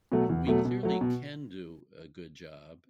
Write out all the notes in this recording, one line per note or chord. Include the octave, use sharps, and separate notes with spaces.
B2 F#3 A3
E2
B2 F#3 A3
B2
F#3 A3
B2